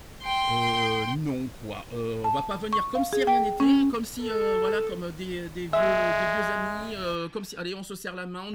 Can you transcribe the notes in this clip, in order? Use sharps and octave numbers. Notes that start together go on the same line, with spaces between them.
G5 C6
A5
C#6
F5
G#4
G5
C#4
A4
G#3 E5